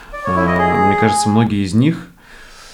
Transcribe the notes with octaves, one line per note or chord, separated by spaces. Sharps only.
D5
C#5
E4
D#5
G#4